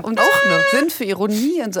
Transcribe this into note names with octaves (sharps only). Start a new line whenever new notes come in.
C#5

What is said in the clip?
Und Auch noch. Sinn für Ironie und so.